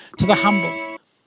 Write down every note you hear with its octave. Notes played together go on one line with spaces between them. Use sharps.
E4 C#5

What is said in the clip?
to the humble.